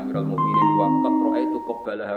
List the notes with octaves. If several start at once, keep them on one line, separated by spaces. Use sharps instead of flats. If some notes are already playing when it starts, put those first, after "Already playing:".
Already playing: C4
D#3
D#3 C6
C6
D#4 A#5
C4
D#4